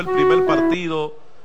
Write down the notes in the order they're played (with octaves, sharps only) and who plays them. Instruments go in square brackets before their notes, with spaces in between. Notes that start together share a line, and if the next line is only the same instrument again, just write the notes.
[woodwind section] F#4
E4